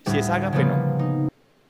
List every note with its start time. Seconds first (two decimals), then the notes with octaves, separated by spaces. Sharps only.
0.06 D2 A2 G3 D4
0.53 C#3 F3 G3 A#3 B3
0.99 D#4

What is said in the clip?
Si es ágape, no.